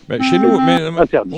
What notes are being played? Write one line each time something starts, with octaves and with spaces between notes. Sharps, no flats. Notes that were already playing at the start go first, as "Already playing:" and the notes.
C4
C4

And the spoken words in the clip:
Mais chez nous, mais, interdit.